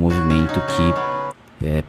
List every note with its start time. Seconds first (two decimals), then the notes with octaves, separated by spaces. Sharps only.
0.10 C#3 F#4
0.30 C#4
0.39 C#3
0.49 D#4
0.68 C#3 C#4
0.96 C#3 B3